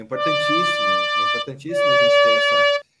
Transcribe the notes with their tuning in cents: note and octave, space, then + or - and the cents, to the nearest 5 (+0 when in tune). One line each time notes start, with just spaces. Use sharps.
D5 +10
D5 -40